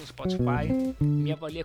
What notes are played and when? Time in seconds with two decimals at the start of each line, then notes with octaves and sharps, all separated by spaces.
0.25 F#3
0.39 B2
0.56 A#1
0.70 C4
1.01 D3